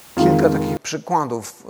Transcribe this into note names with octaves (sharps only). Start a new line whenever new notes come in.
F2 D#3 G#3 F4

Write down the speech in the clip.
kilka takich przykładów.